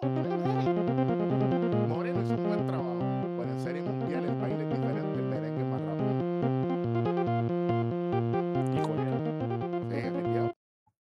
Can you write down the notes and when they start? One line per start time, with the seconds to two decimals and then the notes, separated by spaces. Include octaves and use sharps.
0.02 C3 C#4
0.16 D#4
0.24 F3
0.30 G4
0.45 C3 G4
0.55 G4
0.66 F3 F4
0.76 G#3
0.87 C3 A#3
0.98 C4
1.08 F3 A#3
1.20 G#3
1.30 C3 G#3
1.41 G#3
1.51 F3 C4
1.62 A#3
1.72 A#2 G#3
1.94 F3
2.15 A#2 G3
2.30 A#3
2.38 F3
2.45 G#3
2.59 C3
2.79 F3
3.01 C3 G3
3.23 F3
3.44 C3
3.65 F3
3.86 C3 G#3
4.01 A#3
4.07 F3
4.14 C4
4.28 C3 A#3
4.40 G#3
4.50 D#3 G#3
4.71 C3 A#3
4.82 A#3
4.93 D#3 G#3
5.03 G3
5.15 C3
5.35 D#3
5.57 C3
5.79 D#3
5.99 C3 G#3
6.20 F3
6.42 C3 A#3
6.63 F3
6.70 C4
6.84 A#2
6.95 F4
7.05 F3 G#4
7.17 G4
7.26 A#2 F4
7.49 F3
7.69 A#2 F4
7.91 F3
8.12 A#2 G4
8.33 F3 G4
8.55 C3 F4
8.76 D#3 G4
8.97 C3 G#4
9.12 A#3
9.19 D#3
9.25 A#3
9.40 A#2 C4
9.50 G4
9.61 F3 G4
9.73 F4
9.82 A#2
9.94 C#4
10.04 F3 C4
10.14 C#4
10.25 A#2 F4